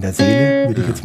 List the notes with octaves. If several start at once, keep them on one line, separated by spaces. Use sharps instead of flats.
C#4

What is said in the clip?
der Seele, würde ich jetzt